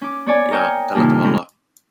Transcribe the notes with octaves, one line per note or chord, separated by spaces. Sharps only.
C#4 D6
B3 C#5 D5 G#5
A#4 C#5 D#5 G5 G#5 C#6
G2 A#2 C#3 E3 D#4
E3 G3 G#3 C4 C#4 E4